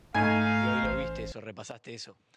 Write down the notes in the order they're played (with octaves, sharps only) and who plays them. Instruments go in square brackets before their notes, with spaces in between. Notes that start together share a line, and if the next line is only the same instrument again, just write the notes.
[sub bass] G#2 [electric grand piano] A3 D#4 [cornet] F5 [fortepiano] G#5
[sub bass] A1 [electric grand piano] C5